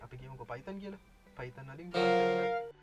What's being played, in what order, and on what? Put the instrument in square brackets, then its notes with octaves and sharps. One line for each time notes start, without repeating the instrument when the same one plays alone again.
[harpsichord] F3 F#3 [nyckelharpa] A#4 [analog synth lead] F5